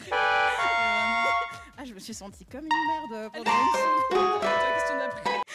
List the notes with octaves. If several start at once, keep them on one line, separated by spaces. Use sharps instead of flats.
A4 B4 D5 G5 G#5
F5 A#5 C#6
A#5
A5 A#5 C6 D6
C5 C6
F#4 G#4
B4 D5 E5
B4 G#5 B5